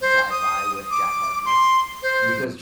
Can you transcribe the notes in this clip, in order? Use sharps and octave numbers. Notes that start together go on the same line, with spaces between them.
C5
D#6
D6
C6
C5